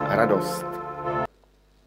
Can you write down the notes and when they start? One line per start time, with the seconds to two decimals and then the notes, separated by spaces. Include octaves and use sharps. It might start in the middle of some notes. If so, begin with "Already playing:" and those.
Already playing: D2 D3 F4 A4
0.14 F3
0.44 D2
0.74 D2
1.03 C3 F4 A4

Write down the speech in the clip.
radost.